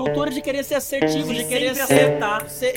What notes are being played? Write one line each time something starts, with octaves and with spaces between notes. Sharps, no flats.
D3
D#3
C#3
D3